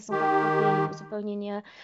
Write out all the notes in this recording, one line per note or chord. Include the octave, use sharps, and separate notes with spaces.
D#3 G4